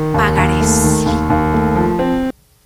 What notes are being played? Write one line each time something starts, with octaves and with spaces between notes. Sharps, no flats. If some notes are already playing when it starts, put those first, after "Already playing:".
Already playing: D#3
D#2
D#2
A3
D#3
D#2
D#2
A3
F3
C4